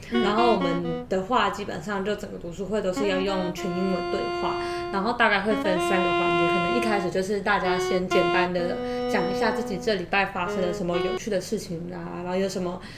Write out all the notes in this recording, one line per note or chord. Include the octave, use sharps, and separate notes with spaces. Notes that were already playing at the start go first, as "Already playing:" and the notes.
F#4
F4
C#4
B3
C#4
D#4
C#4
D#4
F4
C#4
D#4
F4
F#4
F4
B3
G#3
F#4